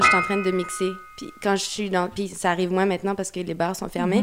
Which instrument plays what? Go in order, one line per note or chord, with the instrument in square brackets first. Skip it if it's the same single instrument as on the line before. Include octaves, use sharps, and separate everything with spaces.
[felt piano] D#6 E6 F#6 B6 C7 D#7